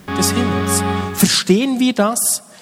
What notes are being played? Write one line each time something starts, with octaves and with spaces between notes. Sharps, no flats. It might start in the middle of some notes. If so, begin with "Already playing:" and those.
F#2 G#3 C#4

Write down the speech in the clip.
des Himmels. Verstehen wir das?